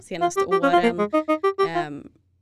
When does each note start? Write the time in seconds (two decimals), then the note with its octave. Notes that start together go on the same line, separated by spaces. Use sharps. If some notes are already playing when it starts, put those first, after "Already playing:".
0.21 F4
0.37 G4
0.51 G4
0.63 C#4
0.73 F4
0.83 A#3
0.99 G#3
1.14 D#4
1.29 D#4
1.44 G4
1.59 G4
1.75 F4